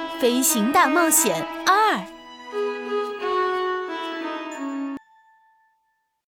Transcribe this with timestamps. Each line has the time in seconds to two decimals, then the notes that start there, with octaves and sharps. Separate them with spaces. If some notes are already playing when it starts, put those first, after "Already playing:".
Already playing: E4
0.48 D#4
0.82 D#4
1.16 E4
2.52 G#4
2.86 G#4
3.21 F#4
3.89 E4
4.23 D#4
4.57 C#4